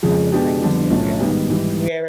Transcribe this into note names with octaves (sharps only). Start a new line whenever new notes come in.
F2 C#3 F3 G#3
B2 G#3 B3 D4 G4
F2 D3 G3 B3 D4
B1 A2 F3 A3 C#4
G#2 D#3 G3 B3
G#2 E3 G3